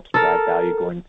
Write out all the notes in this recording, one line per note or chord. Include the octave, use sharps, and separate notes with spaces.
A4 A#4